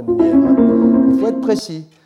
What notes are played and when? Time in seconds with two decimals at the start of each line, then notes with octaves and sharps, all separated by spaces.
0.08 F4
0.19 E4
0.33 C#4
0.45 C4
0.57 A#3
0.69 A#3
0.81 A#3
0.94 C4
1.06 C4